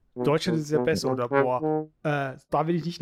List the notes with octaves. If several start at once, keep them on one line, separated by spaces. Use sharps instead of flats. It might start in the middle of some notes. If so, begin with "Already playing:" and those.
B2
A#2
B2
C3
C#3
D#3